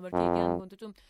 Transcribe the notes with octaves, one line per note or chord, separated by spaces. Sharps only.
F2